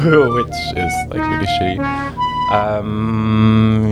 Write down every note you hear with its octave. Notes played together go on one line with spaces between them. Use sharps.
F6
D6
F5
F#5
D#4
F5
C#4
B5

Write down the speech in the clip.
which is like really shitty. Um,.